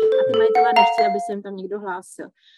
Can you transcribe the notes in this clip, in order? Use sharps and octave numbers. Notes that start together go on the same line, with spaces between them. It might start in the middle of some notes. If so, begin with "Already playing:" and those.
Already playing: A4
C5
A4
F#5
F5 A#5
F5